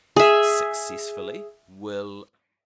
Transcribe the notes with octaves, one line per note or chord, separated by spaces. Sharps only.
G#4 E5